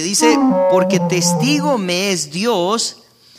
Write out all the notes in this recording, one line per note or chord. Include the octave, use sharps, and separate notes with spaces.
D#4
C#4
C4
F#3
G3
E3
F3
E3
F3
D#3
E3
F3